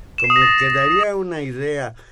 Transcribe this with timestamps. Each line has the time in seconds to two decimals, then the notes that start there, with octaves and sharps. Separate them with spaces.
0.18 E7
0.24 C7
0.30 D#6
0.36 A#6
0.42 A6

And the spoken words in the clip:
como que daría una idea